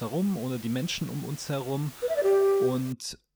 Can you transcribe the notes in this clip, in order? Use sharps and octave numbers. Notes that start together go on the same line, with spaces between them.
B4
E5
D5
G4